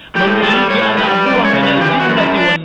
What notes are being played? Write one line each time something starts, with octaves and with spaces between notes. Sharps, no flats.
A2 G4
G3 A4
A2 C#5
G3 B4
F#2 D5
C#5
C#3
B4
E3 G4
F#4
F#2
E4
D4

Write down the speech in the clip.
Memiliki anak buah minal jinnati wan